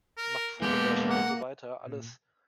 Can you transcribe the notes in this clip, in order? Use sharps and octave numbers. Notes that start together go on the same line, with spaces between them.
A#4
G#3 A#3 B3 G4
F#5